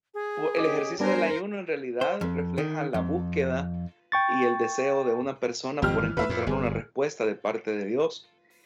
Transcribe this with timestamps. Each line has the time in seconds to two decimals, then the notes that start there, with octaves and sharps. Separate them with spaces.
0.14 G#4
0.57 C#4 G4 D#5 D6 D#6
1.00 G3 B3 D4 A#4 C5 G#5
2.01 C5
2.21 F2
2.58 D#3
2.94 F2
4.12 G5 C#6 A6
5.82 G#1 F2 G4 F6
5.98 E3
6.17 D2 A#2 B4 E5
6.29 F2 A2
6.47 G1 G#4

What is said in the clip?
el ejercicio del ayuno en realidad refleja la búsqueda y el deseo de una persona por encontrar una respuesta de parte de Dios.